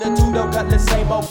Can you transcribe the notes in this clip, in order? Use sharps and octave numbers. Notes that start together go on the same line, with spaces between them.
A#3 G#4
D#2
D#3 F#4
D#2
G#3
D#2
C#3 D#4
C#3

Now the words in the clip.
the two though, cut the same old